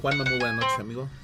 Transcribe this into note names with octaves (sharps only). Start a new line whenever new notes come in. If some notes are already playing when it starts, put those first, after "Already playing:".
F#5
F#5
G#5
C4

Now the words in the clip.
Juanma, muy buenas noches, amigo.